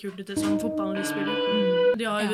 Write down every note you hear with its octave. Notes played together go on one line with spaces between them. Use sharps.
D#4
D3
B4